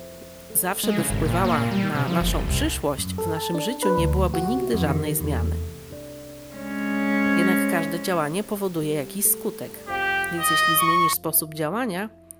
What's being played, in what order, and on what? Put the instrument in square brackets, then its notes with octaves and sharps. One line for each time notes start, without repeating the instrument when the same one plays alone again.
[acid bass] G#3
C#3
G#1
A#2
A#3
A#2
G3
C3
F3
F#1
F#1
C2
[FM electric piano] F#2
A4
A5
D4
B4
D2
F#4
F2
D#3
E2
[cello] G#3 C#4
[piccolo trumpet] G4
D#5
C#6